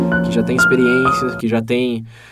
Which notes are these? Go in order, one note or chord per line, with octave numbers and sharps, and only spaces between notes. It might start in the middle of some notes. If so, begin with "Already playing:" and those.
Already playing: F3 A#3 C#4
F#6
F6
D#6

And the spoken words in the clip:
que já têm experiência, que já têm